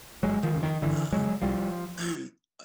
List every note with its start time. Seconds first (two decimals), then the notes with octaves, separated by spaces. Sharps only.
0.23 G1 F#3 G#3
0.43 D#3 F3
0.53 F2 C#3
0.63 D#3
0.82 G1 D3 E3
1.12 F2 C#3 F#3 G#3
1.42 C2 F3 G3